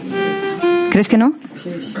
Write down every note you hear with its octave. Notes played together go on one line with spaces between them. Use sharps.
G4
F4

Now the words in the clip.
¿Crees que no?